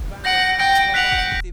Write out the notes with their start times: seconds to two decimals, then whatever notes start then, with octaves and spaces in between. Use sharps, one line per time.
0.24 F#5 G6 A#6 D7
0.59 G5 G6 A#6 D7
0.94 F#5 F#6 B6 D7 F7